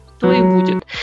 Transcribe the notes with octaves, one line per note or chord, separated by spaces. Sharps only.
F#3